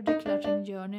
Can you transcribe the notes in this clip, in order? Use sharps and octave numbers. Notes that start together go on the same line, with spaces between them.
D#4
D4
D4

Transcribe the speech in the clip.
decluttering journey